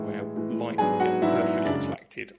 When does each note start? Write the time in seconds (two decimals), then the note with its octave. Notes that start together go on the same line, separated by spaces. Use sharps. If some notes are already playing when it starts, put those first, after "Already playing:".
Already playing: A2 E3 G#3
0.36 A2 E3 G#3
0.78 G#2 F#3 B3 D4 G#4 G#5
1.00 F#4 F#5
1.22 G#2 F#3 B3 D4 E4 E5
1.65 F#2 C#3 G#3 D4 D5